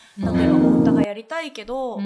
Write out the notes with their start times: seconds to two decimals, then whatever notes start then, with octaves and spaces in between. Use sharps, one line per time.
0.23 F2
0.41 D#3
0.60 A#3
0.78 F#1